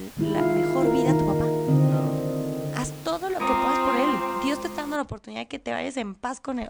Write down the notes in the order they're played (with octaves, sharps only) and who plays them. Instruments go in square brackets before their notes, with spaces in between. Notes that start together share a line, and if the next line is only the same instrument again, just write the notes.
[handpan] D#3 G#3 E4
D#4 F4 F5
E4 A#4
D#3 D#4
D3 C4 D#5
[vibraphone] G#3 [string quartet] C4 [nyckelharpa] F4 C5 [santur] A#5 D6 D#6